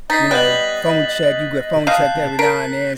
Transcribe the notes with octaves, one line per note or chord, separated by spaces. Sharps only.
D#4 D#5 A6 B6 C7
G3 B3 D#5 F#6 G6 F#7
D#5
D#5 F5 A5 F#6 G6 C7
A#4 B6 C7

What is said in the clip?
you know, phone check. You get phone checked every now and then.